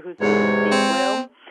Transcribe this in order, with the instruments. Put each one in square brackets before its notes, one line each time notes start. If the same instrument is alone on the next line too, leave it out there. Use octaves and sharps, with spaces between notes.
[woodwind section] E2 C3 C#5 [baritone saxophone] G#2 [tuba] G#3
[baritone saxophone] C4